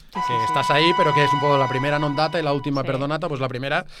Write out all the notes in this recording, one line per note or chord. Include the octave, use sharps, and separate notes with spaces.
F#5 B5